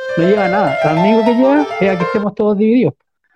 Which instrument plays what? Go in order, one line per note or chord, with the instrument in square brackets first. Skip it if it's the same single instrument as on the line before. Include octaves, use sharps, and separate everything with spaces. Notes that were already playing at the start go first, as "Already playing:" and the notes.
Already playing: [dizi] C5
[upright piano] D5
E5
[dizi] D5 [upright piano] F5
[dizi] E5 [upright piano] F5
[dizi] E5 [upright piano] G5
[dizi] F5
[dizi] E5 [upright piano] A5
[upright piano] A#5
[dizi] G4
A#4
[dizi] A4 [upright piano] G5
[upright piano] F5
[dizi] A4 [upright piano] D5
[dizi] A#4 [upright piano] C5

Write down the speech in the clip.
no lleva a nada. Lo único que lleva es a que estemos todos divididos.